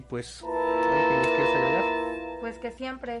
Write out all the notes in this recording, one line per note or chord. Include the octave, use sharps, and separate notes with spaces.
A#3 E4 F4 B4 A5 A#5